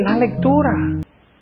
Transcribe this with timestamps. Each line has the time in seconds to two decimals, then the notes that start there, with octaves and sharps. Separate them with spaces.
0.08 C3 D#4
0.38 F2
0.68 D#3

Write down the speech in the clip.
la lectura.